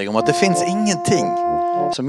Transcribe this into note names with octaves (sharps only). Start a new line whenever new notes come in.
D2 F4
D3 F3
D2
D3 F3
D#2
D3 F#3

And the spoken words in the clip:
deg om at det fins ingenting som